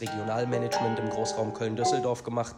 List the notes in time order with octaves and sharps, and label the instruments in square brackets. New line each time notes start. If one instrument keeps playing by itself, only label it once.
[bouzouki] D#3
[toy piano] G#4 D5
[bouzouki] G3 G#3 [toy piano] D5 A#5
[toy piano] F#4 F#5